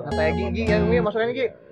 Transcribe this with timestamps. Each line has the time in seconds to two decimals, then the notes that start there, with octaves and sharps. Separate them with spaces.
0.11 E2 A#3 G#4
0.67 D2 F3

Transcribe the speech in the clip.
Kata Egi, Gi, ya Umi masukin Gi.